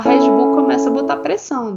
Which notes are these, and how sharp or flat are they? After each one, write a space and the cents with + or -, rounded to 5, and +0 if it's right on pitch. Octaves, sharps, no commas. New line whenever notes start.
C#4 +0 E4 +0 A4 +0